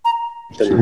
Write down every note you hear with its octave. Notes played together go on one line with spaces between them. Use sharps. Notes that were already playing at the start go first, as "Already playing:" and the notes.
A#5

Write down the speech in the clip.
Betul.